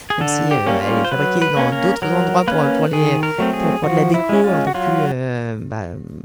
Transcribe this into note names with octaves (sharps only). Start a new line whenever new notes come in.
G#4
D3 A4
G4
G3 A#3 C#4
F4
C5
F#3 B4
B4
A#3 C#4
A#4
F#3 A#4
A#3 C#4 B4
D#3 G#4
A#4
F#3 A3 C4
G#4
F3 F#4
E4
G#3 C#4
F4
F#4
F#3 F4